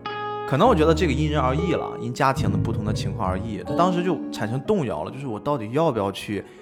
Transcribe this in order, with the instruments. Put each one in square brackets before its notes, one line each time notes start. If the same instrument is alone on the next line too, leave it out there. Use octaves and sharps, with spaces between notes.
[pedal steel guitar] G#4
[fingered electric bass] D#2 [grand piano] D#3 [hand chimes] D#4
[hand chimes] G#4
[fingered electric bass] G#1 F#2 D#3
C2 A2 D3 B3
F2
[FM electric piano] A3 D4 C#5 G5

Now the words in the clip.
可能我觉得这个因人而异了，因家庭的不同的情况而异。他当时就产生动摇了，就是我到底要不要去